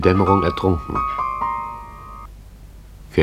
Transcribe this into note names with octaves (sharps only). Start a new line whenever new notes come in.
D#6
D6
C#6 D#6
C#6 D#6
C6 D6
A#5 C6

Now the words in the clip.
Dämmerung ertrunken. Für